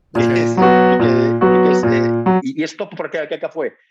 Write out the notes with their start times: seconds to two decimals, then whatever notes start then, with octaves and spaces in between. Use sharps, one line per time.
0.15 A#2
0.57 F#3 B3 F#4
0.99 A#2
1.41 F#3 B3 F#4
1.83 A#2
2.26 F#3